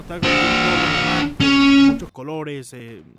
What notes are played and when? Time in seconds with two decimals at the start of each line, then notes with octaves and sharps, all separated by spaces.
0.23 D4 C5
1.40 C#4